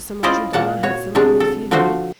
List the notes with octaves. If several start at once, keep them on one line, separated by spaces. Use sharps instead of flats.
C#4 E4 F4 C5 D5 D#5
A#2 A#3 F#5 A5
F#4 C#5
C3 F#3 G#3 D4
A4
D3 F3 A3 F#4 C5